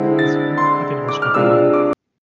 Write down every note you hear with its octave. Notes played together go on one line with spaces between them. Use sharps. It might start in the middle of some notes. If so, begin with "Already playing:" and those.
Already playing: D3 G#3 C4 E4
A6
C6
D6
F6
C3 G#3 D4 F4 E6
D6